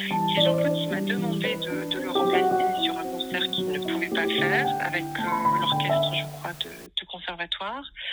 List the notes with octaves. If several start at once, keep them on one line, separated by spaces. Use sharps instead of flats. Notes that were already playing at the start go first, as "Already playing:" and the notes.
Already playing: G3
E3 A5
E3 D5
C5
D5
D4
G3
E3
E3 B4
D4
C4
G4
F#3
F#4
F#3 F#4
E4
C4
F#3
F#3
E4
A3 G4
G4
D3 G4
F#5
D3 G5
E4
A3 A5
C6
B5
D3 B5
B5
D3 G5
E5